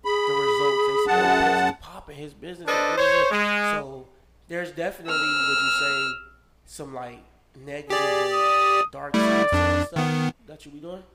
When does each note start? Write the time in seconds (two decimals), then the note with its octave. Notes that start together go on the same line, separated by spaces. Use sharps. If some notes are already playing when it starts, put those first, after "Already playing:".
0.05 G#4 B5
1.07 F#2 F#5 A5
2.67 D4 A4 B4 C5 D5 D#5
2.98 C5 C#5
3.31 G#3
5.07 E6 F6
7.90 G4 G#4 D5
8.33 D#6
9.14 G3 A3 E4 D5
9.52 F2 D4
9.96 D#3 B3